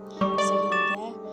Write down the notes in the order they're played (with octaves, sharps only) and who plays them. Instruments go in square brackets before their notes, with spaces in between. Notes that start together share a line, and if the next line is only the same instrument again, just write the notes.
[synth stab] G3 [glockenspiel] C#6
[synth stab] D5
[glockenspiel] D6 A6 E7